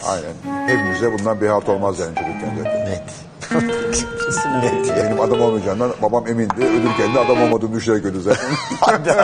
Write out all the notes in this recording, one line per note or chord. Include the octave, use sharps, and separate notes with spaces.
C#4
A#6
F#4
G5
G#2
A2
D#5
A#3
A#4
A#4
F6
A5
G4
E5
G4
A4
E4 F#4 C5 D7
F#5 G#5 C6 C#6
G#4
D#4 F#4 D#5